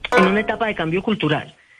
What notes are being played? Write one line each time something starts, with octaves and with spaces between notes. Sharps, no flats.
B3
F3
C#3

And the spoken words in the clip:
en una etapa de cambio cultural.